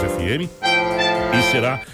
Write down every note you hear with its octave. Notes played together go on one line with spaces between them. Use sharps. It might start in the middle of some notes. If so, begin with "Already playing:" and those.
Already playing: G2 F3
A2 F3 G5
A5
G5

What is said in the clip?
FM e será,